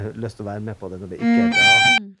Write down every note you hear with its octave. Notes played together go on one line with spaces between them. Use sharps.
A#3
G5